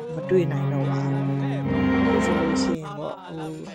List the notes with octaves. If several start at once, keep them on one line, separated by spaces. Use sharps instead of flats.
C#3 F#3
D2 G2 C4 A#4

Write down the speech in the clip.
မတွေ့နိုင်တော့ပါဘူးခုဆိုလို့ရှိရင်ပေါ့ဟို